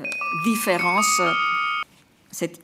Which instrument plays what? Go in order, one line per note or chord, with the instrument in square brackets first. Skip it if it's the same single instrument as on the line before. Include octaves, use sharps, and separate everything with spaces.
[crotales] D#7
D6
C#7
D#6
F6
D#6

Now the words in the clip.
différence cette